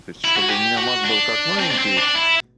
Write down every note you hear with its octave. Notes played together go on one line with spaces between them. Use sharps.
E4
F#4
G4
F#4
D4
C4
D4
C4
D4
E4